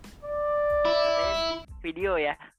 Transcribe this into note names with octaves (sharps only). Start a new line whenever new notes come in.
D5
E4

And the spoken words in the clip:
katanya video ya